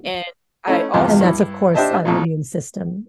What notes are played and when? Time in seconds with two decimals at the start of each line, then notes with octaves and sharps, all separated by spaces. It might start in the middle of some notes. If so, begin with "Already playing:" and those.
0.67 A3 C#4 D#4 E4
0.94 E2 G2 C3 F3 F4 G5
1.21 G2 E4
1.74 D4 G4 C5 D#5 E5 A5
2.05 A1 F2 A#2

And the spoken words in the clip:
And I also and that's of course an immune system.